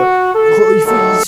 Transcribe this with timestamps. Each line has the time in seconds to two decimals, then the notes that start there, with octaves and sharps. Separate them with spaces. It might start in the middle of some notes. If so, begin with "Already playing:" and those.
Already playing: F#4
0.35 A4
0.84 D#2 D#3 F#3 A3 A4